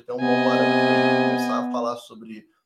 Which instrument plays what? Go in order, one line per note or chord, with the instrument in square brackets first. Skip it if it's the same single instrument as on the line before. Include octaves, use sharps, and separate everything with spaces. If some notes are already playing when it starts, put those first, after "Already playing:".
[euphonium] C3 [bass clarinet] B3 [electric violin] D#5 G#5